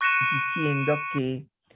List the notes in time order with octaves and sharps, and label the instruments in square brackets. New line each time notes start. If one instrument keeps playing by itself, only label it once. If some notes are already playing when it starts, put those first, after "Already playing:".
[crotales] C#6 F#6 A#6 C#7 D#7 E7